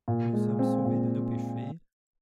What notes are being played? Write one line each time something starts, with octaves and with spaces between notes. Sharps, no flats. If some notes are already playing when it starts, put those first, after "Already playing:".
A#2
G#3
C4
A#2